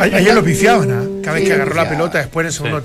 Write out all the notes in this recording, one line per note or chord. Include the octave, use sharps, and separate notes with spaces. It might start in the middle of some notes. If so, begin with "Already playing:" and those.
Already playing: A#3
G3
G3
G3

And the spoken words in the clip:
Ayer están- lo pifiaban, ¿ah? Cada vez que agarró la pelota después en el segundo Sí.